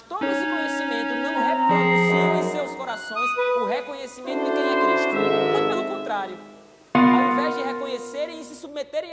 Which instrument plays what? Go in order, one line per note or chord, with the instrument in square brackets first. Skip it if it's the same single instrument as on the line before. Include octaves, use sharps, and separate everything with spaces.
[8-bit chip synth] C#4 D#4 C#5
[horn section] C4 A#5
[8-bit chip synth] F3 G#4 C7
[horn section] F#2 D#4
[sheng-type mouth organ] F#6
D#6
B4
[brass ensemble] C#4 D4 E4 F#4 A4 C5
G#1 F2 G#2 G#3 A4 E5
[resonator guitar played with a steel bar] B3 F4 A#4 F5 F#5